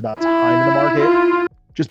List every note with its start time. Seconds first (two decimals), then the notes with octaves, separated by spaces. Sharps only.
0.18 E4
0.99 F4